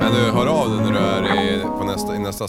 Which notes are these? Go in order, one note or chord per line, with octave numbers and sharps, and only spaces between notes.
A2 C4
F#3 A3
A2
C#4
C4
F#3 A3 C#4
G#3 C#4
B3 D#4
G#3